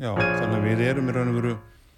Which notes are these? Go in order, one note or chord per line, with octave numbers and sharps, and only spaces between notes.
A#1 G#4 C#5 F6 G#6 D#7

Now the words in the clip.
já, þannig að við erum í raun og veru